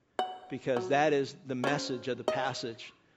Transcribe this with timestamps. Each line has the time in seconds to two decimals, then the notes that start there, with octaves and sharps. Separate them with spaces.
0.19 F#5
0.77 F#3
1.64 C#4 C5
2.28 D#5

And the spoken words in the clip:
because that is the message of the passage.